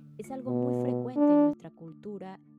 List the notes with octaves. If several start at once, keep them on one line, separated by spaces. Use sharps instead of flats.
B2
D4